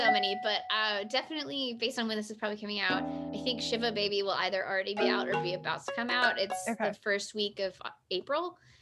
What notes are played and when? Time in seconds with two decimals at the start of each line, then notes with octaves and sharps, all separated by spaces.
0.05 F#5 B6
2.90 E2 C4 D4 B4 D#5
4.97 B3 F#4 A4 D#5 E5 G#5
5.31 D#3 A#4 G#5 B5
5.88 C#5
6.09 F4 C#5
6.22 E5 F5 F#6 G#6
6.50 C#5 F#5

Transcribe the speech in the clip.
so many, but uh, definitely based on when this is probably coming out, I think Shiva Baby will either already be out or be about to come out. It's okay. the first week of April,